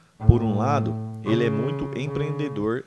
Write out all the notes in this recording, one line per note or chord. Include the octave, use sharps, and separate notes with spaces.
A2
C#3
C#3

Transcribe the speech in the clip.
Por um lado, ele é muito empreendedor